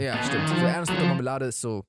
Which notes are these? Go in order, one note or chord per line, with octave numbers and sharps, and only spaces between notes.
B2
C#3
D#3
F3
F#3
F3